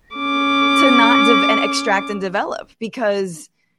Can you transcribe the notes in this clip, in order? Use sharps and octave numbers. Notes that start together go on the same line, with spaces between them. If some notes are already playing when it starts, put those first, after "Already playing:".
C#4 D6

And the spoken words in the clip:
to not and extract and develop because